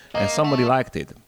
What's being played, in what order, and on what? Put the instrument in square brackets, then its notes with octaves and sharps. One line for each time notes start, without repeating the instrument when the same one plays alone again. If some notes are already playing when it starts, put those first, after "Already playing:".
[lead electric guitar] A#3 [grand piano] D#5
[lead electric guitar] A3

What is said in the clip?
And somebody liked it.